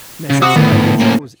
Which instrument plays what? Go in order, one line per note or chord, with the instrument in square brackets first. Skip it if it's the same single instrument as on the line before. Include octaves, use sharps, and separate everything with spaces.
[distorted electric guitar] C#3
[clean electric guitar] C3 [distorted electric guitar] F#4 F#5 [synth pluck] D6 D#6
[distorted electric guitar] D2 B3 [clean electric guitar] A2 [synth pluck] D#3
[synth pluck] G#2
[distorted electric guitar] A#3 C#4